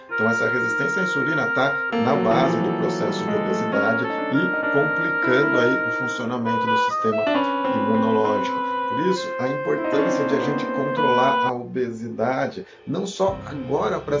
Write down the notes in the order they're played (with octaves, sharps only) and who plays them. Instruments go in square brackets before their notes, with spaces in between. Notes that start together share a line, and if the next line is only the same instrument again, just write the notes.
[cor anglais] A#4
[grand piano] A#3 [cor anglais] A4
[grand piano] F#3
E3
F3
F#3
F#3
G3
G#3
A3
[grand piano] C#4 [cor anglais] A#4
[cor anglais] A4
[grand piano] D#4
D4
[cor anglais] A#4
[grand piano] D#4
[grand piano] D4 [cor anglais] A#4
[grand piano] E4
E4
D#4
[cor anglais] B4
B4
D#5
E5
[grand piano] D4
[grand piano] C#4 [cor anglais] B4
[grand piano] C4
C4
C4
[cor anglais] C5
[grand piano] E4
D#4
D4
C#4
C4
A#3
B3
C4
[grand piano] A#3 [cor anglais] B4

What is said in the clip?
Então essa resistência à insulina está na base do processo de obesidade e complicando aí o funcionamento do sistema imunológico. Por isso, a importância de a gente controlar a obesidade, não só agora para a